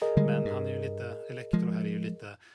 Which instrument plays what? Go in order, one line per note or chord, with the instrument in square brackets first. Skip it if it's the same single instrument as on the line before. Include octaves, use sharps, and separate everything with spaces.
[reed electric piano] G#4 A#4 D#5
[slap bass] D3 G3 G#3
G2
F3 G#3